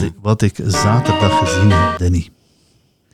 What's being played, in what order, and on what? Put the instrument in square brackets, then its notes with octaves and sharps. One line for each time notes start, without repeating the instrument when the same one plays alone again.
[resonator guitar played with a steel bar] D3 F#3 G4
[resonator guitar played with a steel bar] D#4 [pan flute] A#5
[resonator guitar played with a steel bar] D#4 C#5
[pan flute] B4
[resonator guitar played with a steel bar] A#3 G4 [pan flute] D#5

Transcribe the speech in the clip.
wat, wat ik zaterdag gezien heb, Danny,